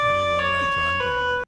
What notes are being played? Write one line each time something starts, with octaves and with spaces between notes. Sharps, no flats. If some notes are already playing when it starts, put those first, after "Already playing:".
Already playing: D5
C#5
B4